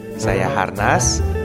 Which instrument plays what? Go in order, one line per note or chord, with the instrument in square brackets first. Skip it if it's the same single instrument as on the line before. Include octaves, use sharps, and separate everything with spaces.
[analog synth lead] A2
B2
C#3
G#2
B2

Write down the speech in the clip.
Saya Harnas,